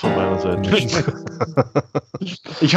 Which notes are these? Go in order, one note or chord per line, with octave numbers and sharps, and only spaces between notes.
E3 G3 A#3 D#4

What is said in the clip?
von meiner Seite. ich